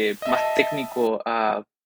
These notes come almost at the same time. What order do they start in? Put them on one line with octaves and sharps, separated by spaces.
D#5 E5 A5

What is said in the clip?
más técnico a